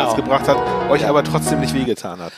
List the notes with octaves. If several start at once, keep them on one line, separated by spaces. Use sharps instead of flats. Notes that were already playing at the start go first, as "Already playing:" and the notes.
Already playing: A#2 D#4 F#4
B1
B1 F4 G#4
B4
F#4 A#4
F#3 G#4 B4
F4 G#4
D#3
D#2
D#2 D#4 F#4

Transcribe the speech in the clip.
Einsatz gebracht hat, euch Ja. aber trotzdem nicht wehgetan hat.